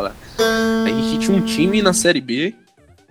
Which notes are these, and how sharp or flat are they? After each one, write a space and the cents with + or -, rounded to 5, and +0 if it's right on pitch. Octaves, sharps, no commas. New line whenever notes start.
A3 +35